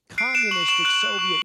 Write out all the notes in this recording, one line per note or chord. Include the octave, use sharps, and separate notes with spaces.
F#6 C7 D7
F#6 D7 E7
C#6 E7 F#7
C#6 E7 F#7
F#6 E7 F#7
F#6
C#6